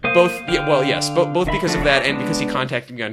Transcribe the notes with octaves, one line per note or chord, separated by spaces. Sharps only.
A#3 C5 F5 D#6
D3 F5 G5
D#3 E5 B5
F3 A3 D4 F#4
C#5 D5 E5 G#5 A#5
G#3 B3 D4